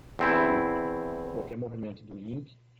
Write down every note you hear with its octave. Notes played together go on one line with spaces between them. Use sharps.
E2 C4 E4